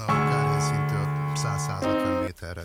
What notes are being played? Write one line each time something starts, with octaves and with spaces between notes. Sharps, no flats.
D2 G#4 C#6 E6
C4 D#4